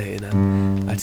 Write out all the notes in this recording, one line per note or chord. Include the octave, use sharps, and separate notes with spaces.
G2